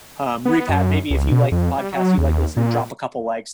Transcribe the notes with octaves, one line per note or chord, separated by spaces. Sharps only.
B3
F#2
C#2
B2
F2
G3
F#3
D#2
A#2